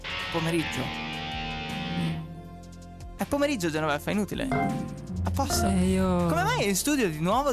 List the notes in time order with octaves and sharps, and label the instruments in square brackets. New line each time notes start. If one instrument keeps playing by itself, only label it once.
[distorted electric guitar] D#2 F#3
D#2
[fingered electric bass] D3 G3 [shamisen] C4 C5 F5
[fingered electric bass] F2 F#3
[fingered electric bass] F#1 E2 G2 [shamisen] F4 F5